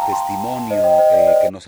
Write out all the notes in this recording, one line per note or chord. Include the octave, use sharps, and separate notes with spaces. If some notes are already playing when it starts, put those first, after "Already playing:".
Already playing: F5 G5 A5 A#5
A5 C6
C5 D#5
D#5 G5
C5 D#5
D5
C5 D#5